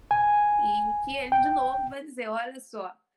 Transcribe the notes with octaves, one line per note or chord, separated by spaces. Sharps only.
G#5
G5